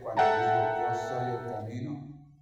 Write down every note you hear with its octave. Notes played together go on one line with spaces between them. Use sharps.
A4 E5 F#5 G5 A5 A#5